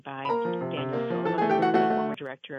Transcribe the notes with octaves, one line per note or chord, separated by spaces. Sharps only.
B5
A#3 A#4 A#5
F3
C3
C3
A#3
F3
E3 A4 A5
G#4 G#5
A3
G4 G5
E3 F#4 F#5
A3 F#4 F#5
A3